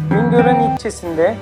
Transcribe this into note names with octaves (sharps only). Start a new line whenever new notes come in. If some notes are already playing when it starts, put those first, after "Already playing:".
Already playing: D#3
F2
C4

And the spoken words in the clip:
Güngören ilçesinde